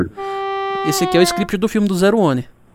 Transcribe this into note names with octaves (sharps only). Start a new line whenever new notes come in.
G4
F#4
F4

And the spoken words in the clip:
Hum. Esse aqui é o script do filme do Zero One.